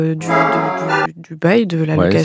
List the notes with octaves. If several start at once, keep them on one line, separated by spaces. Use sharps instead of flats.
G#2
A3 A#3 C#4 E4 G#4 F5
F#3
G4 B4 A5 F6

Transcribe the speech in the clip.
du, du, du, bail, de la location.